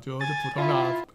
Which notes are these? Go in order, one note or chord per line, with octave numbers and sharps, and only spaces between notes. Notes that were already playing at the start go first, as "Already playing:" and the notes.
G#5 A6
E4 F4